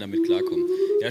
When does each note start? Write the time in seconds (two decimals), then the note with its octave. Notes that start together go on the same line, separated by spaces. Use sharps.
0.12 E4
0.26 F4
0.39 F#4
0.50 E4
0.55 F4
0.68 F#4
0.78 G4
0.88 G#4